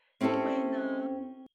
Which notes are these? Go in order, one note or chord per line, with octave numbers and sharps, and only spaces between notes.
C4 C#4 E4 G4 A4